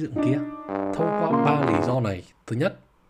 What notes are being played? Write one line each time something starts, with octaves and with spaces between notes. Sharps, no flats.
D4 D#4
G2
G#3
A#2 C#3 A#3 C6
E2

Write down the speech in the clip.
dựng kia? Thông qua ba lý do này, thứ nhất,